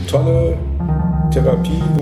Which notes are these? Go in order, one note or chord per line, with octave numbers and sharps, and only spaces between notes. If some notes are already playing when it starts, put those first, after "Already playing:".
Already playing: F2 F#3
C3
C#2
C#2
C#2 F3
D#3
C#2 F3
D#3
C#2
D#3
C2 F3
C2
D#3